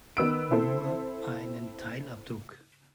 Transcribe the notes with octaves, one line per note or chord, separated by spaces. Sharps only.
D#3 B3 E6 D7
C4 E4 A4 C5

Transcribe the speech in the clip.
nur einen Teilabdruck